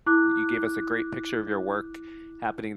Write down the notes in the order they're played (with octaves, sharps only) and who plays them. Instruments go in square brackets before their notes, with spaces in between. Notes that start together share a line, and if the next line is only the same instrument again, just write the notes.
[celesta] E4 D6 F#6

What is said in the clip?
You gave us a great picture of your work happening